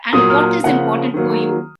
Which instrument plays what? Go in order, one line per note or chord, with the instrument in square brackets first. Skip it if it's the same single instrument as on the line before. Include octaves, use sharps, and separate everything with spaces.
[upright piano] A#2 F#3 A#3 D#6
F6
C#3 F3 A#3 F#5
D#3 F#3 A#3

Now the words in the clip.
And what is important for you?